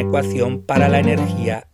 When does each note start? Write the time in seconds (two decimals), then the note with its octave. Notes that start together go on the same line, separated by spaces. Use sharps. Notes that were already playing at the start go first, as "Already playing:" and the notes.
Already playing: G2 G3
0.75 G2 C3 F3 C4
0.89 A#3
1.03 A#3
1.17 D3 D4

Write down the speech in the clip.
ecuación para la energía